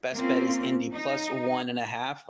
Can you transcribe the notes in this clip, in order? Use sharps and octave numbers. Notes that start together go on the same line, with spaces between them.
A#3 C4 C#4 F4
D#4